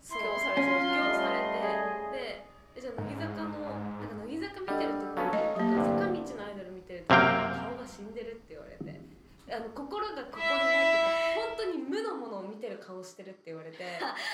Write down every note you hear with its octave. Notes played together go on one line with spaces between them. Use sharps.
E4 C6
C#4 F4
G3 A3 D#5
G#4
G#2
G3 D4 A4 D#5 F#5
F#3 B3 C#4 F5 A5 C#6
A3 D#5 A#5
F#3 A#3 G4
C2 G2 D3
F#2 C3 A#3 F5 G5
E4 E5